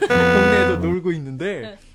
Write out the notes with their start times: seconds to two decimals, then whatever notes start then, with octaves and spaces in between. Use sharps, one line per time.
0.10 F2 B3